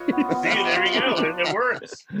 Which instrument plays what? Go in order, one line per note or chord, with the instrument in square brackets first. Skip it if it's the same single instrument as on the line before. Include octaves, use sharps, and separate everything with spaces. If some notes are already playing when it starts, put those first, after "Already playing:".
Already playing: [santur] F4 B4 C#5 D#5
B3
B3
G3
F4
D4
D4